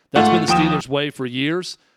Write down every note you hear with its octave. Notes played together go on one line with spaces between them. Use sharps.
G#2 A3 F4 F#5 C#6
D#2 F3 G5 D#6 E7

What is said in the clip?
That's been the Steelers' way for years.